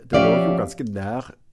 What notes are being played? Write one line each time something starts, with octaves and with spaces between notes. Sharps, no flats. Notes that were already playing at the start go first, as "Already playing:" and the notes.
F3 C#4 G4 D5 E5 F5